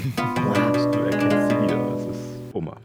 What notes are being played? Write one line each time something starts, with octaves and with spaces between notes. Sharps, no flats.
B3 F4
B2
B2 D4
B2
B2
G#3
D4
G#3 F4
B2
B3